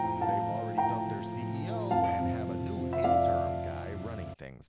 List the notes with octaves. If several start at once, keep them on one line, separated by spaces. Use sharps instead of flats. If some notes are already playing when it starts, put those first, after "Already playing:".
Already playing: A2 F3 G5 A#5
A2 F5 A5
F3
A2 G5 A#5
F3
A2
F3
F2 F5 A5
C3 F3
F2
C3 F3
E5
F2 D5 F5